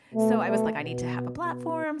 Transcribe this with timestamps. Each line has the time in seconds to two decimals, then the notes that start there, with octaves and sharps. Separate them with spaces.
0.13 B2 A3
0.45 A3
0.77 B2
1.42 B2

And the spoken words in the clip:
so I was like, I need to have a platform.